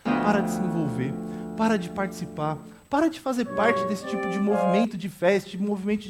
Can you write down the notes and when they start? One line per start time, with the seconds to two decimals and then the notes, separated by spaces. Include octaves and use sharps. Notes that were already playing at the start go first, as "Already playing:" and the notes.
0.05 D2 F3 B3 F4 D#5 G5
3.46 B1 G2 C#5
4.03 C4 G4 D5
4.48 G#4 C5 D5 D#5 F5 G#5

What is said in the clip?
para de se envolver, para de participar, para de fazer parte desse tipo de movimento de festa, de movimento